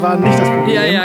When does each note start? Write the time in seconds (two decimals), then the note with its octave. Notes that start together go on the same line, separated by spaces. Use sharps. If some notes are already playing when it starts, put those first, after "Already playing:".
Already playing: G3
0.22 C3 A#3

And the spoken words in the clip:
war nicht das Problem, Ja, ja,